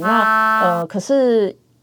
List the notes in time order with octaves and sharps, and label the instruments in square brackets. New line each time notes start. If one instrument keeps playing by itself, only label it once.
[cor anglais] A3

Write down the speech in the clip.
那呃，可是，